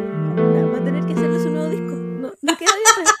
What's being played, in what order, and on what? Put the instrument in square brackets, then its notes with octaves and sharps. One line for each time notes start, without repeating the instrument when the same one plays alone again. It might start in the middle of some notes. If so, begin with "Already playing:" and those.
Already playing: [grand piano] G3 A3
[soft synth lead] D#3
F3
[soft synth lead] E3 [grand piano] A3 B3
[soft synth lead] F3
[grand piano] A#3